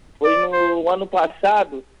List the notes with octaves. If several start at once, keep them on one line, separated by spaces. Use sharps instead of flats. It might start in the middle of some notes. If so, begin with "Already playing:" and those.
D5
C5